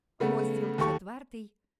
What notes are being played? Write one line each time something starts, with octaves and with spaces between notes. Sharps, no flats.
C#3 A3 B3
D#2 G4 A4 C#6